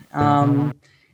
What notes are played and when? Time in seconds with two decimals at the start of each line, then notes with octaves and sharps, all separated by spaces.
0.21 A2
0.41 B2